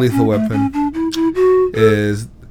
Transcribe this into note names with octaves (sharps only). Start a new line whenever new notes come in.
C#4
A3
C#4
D4
E4
E4
F#4
A4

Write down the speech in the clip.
Lethal Weapon is